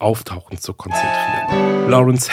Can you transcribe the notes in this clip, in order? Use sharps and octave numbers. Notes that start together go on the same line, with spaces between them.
F2 D#4 E5 G#5 A5
D#2 D3 G3 B3 C#5